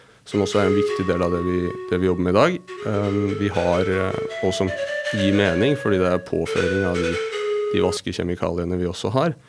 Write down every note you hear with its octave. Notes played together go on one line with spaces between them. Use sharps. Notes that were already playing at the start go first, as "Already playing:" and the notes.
G#4
G#4
F#4
F#4
G#4
A4
G#4
A4
B4
A4
F#4
A4
E5
D5
C#5
D5
D5
C#5
B4
C#5
A4
B4
A4
B4
A4
G#4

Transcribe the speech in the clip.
som også er en viktig del av det vi, det vi jobber med i dag. Um, vi har, uh, og som gir mening, fordi det er påføring av de, de vaskekjemikaliene vi også har.